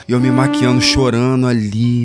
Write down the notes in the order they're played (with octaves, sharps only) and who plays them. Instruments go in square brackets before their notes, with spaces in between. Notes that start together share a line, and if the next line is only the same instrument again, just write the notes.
[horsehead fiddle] D4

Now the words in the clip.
E eu me maquiando, chorando ali.